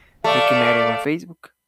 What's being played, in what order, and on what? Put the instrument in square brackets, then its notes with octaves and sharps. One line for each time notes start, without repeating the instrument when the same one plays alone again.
[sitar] A3 [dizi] D5 [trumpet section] F5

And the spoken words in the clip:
de que me agregó a Facebook.